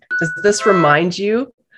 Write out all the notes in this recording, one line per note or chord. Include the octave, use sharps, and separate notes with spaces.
F#6
C5 E5